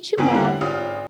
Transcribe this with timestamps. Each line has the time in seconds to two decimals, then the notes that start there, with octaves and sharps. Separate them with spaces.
0.18 F#1 E2 B3 G5 G#5
0.30 D3 G3 C4 C#4 E4
0.45 F#5
0.61 G#1 C#4 F4 D#6 F6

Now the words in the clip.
te move,